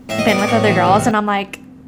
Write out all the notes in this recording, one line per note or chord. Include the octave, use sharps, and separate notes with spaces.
A2 E5
D#5
B3 D5
D5
A2 C#5
E3
C2